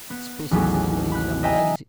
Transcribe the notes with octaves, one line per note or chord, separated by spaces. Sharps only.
B3
A1 D#2 F#3 B3 G#4 A4
B5 F#6
D#5 E5 G5 G#5 A#5 D#6